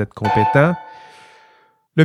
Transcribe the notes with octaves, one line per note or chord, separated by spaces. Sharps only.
F#5 A5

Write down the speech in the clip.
êtes compétent. Le